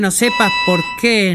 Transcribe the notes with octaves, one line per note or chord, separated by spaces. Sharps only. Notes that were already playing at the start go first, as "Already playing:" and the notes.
B5 E6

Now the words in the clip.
no sepas por qué